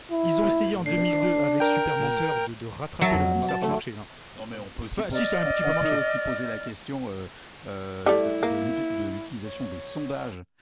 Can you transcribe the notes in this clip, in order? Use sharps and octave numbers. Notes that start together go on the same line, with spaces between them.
E4
D4 C7
A#4 G5
F#3 E5 A5 A#5
F2
A5
A3
D5 D#5 F6
G3 A3 E4
A#3
C#5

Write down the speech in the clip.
Ils ont Ouais, essayé en est 2002 avec Super Menteur de, de rattraper Ça le coup, pas ça n'a pas marché. non. Mais on peut aussi, Enfin, pos- si, ça a un on- petit peu on marché. peut aussi poser la question euh, euh, de, de l'ut- de l'utilisation des sondages.